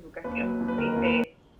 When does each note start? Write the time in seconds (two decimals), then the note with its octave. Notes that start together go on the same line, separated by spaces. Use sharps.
0.24 D#2 B4
0.42 F#3
0.60 D#2
0.68 B4
0.78 D#3 A#4
0.96 D#2
1.05 B4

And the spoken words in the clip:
educación. ¿viste?